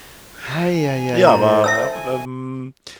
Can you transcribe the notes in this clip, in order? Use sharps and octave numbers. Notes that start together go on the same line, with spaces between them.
G#5
A4 C5 A#5
E5 A5 E6
G#5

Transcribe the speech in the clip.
Ja, aber ähm,